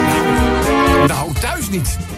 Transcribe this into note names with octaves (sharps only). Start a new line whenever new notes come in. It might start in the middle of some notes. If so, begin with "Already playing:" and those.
Already playing: B3 D#4 G4 A#4
C#4 F4 A4 D5